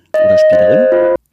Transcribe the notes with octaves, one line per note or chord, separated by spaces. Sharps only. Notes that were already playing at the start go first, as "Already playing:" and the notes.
D#5
C5
F4